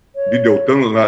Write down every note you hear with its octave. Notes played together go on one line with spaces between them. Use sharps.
C#5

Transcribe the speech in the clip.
de Deltan